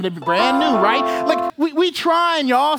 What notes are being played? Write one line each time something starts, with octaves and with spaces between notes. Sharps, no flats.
A5 B5
C4 F4 D5 F5
C4 F5
A3